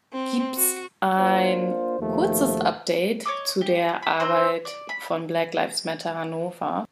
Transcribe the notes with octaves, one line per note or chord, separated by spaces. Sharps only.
C4
F#4
A#3 D4 F4 C5
D#2 B2 F3 A3
C#5 D#5 D6
G4
B5
C4 D#4 C5
D5
B5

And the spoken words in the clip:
gibt's ein kurzes Update zu der Arbeit von Black Lives Matter Hannover.